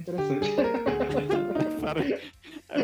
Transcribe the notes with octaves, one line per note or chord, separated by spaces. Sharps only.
D3 G4
G3 G#4
C5
A#3 A#4
D2 G#4
D3 G#4
G3 F4
A#3 D#4
D2